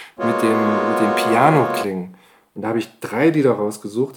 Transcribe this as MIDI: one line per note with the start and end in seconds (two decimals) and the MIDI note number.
0.19 1.82 56
0.19 1.82 58
0.19 1.82 59
0.19 1.82 65
0.19 1.82 66
0.19 1.82 73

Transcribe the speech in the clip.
mit dem, mit dem Piano-Klingen. Und da habe ich drei Lieder rausgesucht.